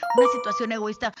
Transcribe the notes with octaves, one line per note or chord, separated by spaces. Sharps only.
F5
A#5
B4
D6